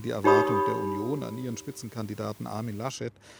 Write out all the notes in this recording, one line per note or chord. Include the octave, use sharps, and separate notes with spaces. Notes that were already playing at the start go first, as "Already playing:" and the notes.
D#4 G4 C#5 B5 D#6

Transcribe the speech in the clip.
die Erwartung der Union an ihren Spitzenkandidaten Armin Laschet.